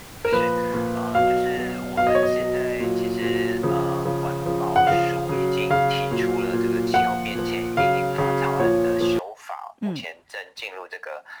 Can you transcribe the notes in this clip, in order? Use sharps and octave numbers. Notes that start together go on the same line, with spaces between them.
A#4
A#2 F3 B4
A#2 F3
B2 F#3 F5
B2 F#3
B2 F#3 F5
D#5
C#5
D#5
B2 F#3
A#2 F#3
A#2 F#3
C#3 F3
C#3 F3
C#3 F3
F#5
C#3 F3 F5
C#3 F#3
C#3 F#3 F5
A#2 F#3
A#2 F#3
A#2 F3 F#5
A#2 F3
C#3 F#3 F5
C#3 F#3
A#2 F3 C#5
A#2 F3